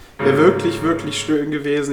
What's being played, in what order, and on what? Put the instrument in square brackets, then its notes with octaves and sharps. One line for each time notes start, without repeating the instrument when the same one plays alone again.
[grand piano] G#2 C#3 F#3 A3 A#3